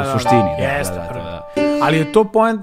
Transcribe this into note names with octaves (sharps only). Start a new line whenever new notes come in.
D5 G5 A5
D4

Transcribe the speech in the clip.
u da, suštini. Da, da, Jeste, da, da, to, da. Ali je to point,